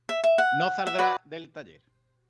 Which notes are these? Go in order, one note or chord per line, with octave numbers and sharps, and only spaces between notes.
E5
E5
F#5
E5
F#4 B4 D5 F#5